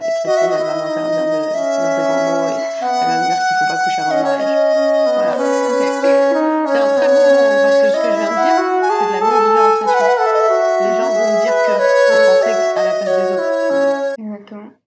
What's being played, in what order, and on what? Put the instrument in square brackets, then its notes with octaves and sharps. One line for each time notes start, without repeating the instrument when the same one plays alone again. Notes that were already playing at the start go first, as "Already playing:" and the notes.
Already playing: [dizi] E5
[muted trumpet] F#4 [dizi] D#5
[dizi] E5
D#5
[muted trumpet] E4
D#4
[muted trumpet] C#4 [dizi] E5
[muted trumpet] B3 [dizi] F#5
[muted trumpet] C#4 [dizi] D#5
[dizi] C#5
D#5
[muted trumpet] C#4
C#4
B3
[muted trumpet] C#4 [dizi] B4
[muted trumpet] C#4
[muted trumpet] C#4 [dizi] C#5
[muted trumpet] D#4
[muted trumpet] C#4 [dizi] C#5
[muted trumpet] B3
C#4
[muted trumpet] E4 [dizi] D#5
[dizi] E5
[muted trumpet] E4
[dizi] F#5
[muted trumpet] F#4
[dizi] G#5
[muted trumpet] G#4 [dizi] A5
[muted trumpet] A4 [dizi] A5
[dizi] G#5
A5
G#5
[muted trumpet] B4 [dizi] G#5
[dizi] F#5
E5
F#5
[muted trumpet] A4 [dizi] F#5
[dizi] E5
D#5
E5
[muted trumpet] F#4
G#4
B4
[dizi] D#5
[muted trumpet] B4 [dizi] C#5
[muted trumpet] A4
[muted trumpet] F#4 [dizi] E5
[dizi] D#5
[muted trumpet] F#4 [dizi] C#5
[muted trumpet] E4
C#4